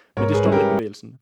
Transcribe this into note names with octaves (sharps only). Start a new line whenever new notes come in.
G#2 A#4 C#5
G#4 B4
G3 C#4 E4
G4 A#4